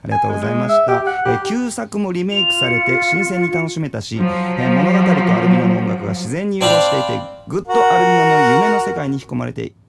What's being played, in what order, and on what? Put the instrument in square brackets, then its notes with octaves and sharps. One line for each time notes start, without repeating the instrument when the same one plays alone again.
[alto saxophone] G#5
G#3
G#3
E5
G4
F#5
G4
[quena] F4 [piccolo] F7
[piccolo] C#7
[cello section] F3 F#3
[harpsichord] C4 D4 F5 B5
[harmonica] F#4 A#4 F#5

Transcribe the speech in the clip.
ありがとうございました、えー旧作もリメイクされて新鮮に楽しめたし、えー物語とアルビノの音楽が自然に融合していてぐっとアルビノの夢の世界に引き込まれて